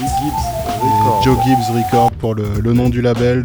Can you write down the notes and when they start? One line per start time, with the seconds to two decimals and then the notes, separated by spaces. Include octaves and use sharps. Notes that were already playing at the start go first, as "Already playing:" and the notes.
0.02 F#5
0.11 G5
0.22 G#5
0.32 A5
0.43 F5
0.53 E5
0.64 F5
0.80 A5
1.27 G#5
1.37 G5
1.49 G5
1.59 F#5
1.75 F#5
1.91 G5